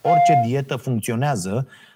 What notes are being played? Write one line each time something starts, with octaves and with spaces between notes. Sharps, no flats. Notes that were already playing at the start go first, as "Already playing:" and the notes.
F5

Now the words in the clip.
Orice dietă funcționează